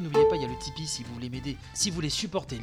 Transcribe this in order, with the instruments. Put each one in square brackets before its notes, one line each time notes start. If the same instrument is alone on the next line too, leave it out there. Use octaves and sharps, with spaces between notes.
[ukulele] A4